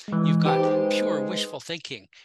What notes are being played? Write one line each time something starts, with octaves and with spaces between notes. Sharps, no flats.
E3 G#3
D#4 G4 B4 C5
G#3